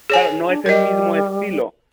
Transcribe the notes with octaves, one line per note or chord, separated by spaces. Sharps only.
G#4 C#5 G#5
D4
G3 A#4 D#5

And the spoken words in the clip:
Claro, no es el mismo estilo